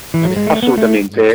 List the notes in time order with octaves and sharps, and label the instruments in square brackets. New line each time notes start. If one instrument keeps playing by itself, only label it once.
[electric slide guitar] E3
F#3
G#3
A3
B3
A3